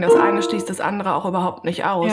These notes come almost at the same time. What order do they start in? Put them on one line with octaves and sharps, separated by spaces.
A#4 F4 E4